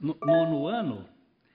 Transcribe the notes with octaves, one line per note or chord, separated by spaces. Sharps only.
G#4
E5
D#4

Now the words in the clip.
nono ano